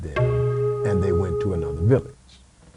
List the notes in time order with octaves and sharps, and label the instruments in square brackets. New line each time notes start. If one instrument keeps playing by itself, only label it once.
[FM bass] B2 [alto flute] G#4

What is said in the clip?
them. And they went to another village.